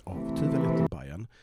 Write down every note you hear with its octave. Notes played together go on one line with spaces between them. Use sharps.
C3 E3 A3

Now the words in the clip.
av Tuve Letterbajan,